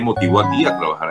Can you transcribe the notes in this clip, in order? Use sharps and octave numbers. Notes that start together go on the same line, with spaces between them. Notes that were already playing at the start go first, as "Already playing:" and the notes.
G#2 C#5 F#5
D#3 F#3 C#4 B5
G#5
F#5
D#5 G#5